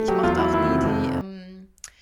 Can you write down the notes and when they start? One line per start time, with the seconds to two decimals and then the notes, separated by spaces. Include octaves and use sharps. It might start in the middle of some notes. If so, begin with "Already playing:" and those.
Already playing: A3
0.08 F#3 G4
0.23 E2 F4
0.38 F#3 E4
0.54 D#3 E4
0.69 C3
0.84 F2